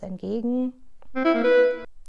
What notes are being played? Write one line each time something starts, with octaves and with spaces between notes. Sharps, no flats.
C4
E4
A#3
B4